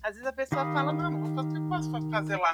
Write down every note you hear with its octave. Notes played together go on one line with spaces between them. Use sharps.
D#3 G4 F5 B5 D#6